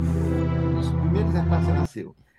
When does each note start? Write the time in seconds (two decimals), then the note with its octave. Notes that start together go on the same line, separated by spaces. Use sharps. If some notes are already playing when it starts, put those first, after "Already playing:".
Already playing: E2 C3 E3
0.21 E4
1.34 F2 C3 E3 F4